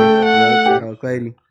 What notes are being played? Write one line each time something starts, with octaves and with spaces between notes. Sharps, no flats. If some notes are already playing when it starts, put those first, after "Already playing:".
Already playing: A3 A4 G5
F#5
G4